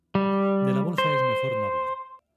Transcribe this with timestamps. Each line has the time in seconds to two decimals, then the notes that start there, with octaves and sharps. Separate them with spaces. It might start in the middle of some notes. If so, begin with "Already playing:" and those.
0.15 G3
0.98 C5